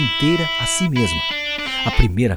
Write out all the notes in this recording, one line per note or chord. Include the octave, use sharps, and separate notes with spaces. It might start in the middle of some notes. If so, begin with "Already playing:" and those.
Already playing: E4
E4
D4
D4
C4
A4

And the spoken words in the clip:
inteira a si mesma. A primeira